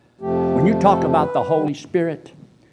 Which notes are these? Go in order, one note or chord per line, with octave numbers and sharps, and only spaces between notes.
F2 C3 F3 A3 G4
A4
G4
A4
B4
D3 G3